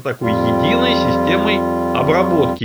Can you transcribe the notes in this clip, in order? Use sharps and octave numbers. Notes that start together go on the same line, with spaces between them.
F2 G3 F4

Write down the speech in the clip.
такой единой системой обработки